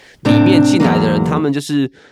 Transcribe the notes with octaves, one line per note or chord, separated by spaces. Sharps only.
A2 C3 C4 D4
E2 G2 F#3 A#3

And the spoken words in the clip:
里面进来的人，他们就是